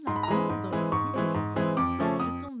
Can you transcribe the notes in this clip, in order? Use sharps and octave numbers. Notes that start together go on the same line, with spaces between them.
G#2 C6
B5
A#5
E3 G#3 C4 B5
G#2
E3 G#3 C4
G#2 C#6
E3 G#3 C4
G#2
E3 G#3 C4
F2 D6
C#3 F3 A3 C#4
F2 D#6